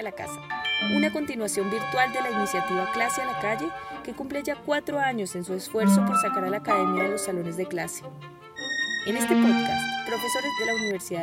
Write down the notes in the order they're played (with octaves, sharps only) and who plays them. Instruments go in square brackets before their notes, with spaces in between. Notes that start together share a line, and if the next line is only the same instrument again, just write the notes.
[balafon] F#5 A5 D6 [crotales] A6
[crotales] A6 D7 G7
[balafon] G#3
[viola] C#5 G5
[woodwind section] G3
A#3
E6
C4
[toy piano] D4 F#5 A5 D#6
G4 D5
[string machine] A#6
A#3
G5
B5
B6